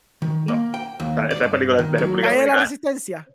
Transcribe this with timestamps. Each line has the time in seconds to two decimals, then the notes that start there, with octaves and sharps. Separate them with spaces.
0.22 D#3
0.48 A#3
0.74 G5
1.00 D#2
1.31 D5
1.44 G2
1.79 D#3
1.98 F#3